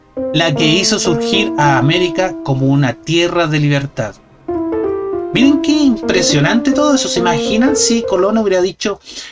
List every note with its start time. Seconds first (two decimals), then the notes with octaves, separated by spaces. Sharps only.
0.17 C4
0.56 A#3
0.61 A3
1.05 A#3
1.33 E4
1.63 E4
1.92 E4
4.48 F4
4.55 E4
4.72 A4
4.84 G4
5.13 F4
5.35 D4
5.41 E4
6.03 A#3
6.16 C4
6.29 D4
6.72 C4
7.16 A#3
7.45 C4
7.67 A4
7.75 A#4
8.04 C5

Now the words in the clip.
la que hizo surgir a América como una tierra de libertad. Miren qué impresionante todo eso. ¿Se imaginan si Colón hubiera dicho,